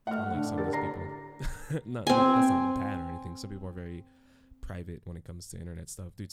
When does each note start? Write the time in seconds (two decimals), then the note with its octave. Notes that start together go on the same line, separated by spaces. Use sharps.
0.07 A3 F#5 F6
0.34 A2 D3
0.58 G4 A#4 A6
0.73 A#5 A#6 C7
2.07 C4 G#5